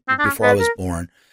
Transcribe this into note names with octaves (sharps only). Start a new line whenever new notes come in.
C4
D4
C#4
B3 B4
A#4